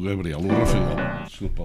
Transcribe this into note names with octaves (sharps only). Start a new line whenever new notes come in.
E2 A2 E3 G#3 D4 E4 F#4 D5
D1 C3 F#3 B3 D5
D#2 B2 F#3 C#4 F#6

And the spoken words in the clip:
Gabriel, o Rafael, desculpa